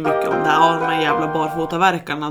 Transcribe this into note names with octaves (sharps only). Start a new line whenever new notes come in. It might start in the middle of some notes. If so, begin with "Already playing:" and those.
A#3 G4 A#4 D#5
C4 F4 G5
G5
B4 F#5 G5
A#3 C6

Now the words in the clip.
mycket om det här, ja, de här jävla barfotaverkarna,